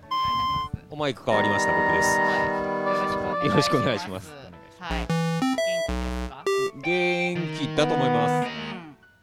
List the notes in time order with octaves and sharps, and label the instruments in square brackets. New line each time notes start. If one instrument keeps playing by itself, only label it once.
[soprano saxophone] C6
[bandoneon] D#3 G3 B3 [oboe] A#5
[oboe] D5
D5
[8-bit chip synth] A#1
E3
C4
E5
B1
G4
[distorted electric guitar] G5
D#3
[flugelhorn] B3
[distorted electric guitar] A#3 D#5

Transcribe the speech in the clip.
お願いします。おマイク変わりました僕です。はい。よろしくお願いします。よろしくお願いします。はい元気ですか？元気だと思います。うん。